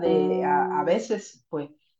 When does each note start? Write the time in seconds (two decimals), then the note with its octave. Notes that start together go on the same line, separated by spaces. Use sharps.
0.05 F#3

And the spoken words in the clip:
De a, a veces, pues,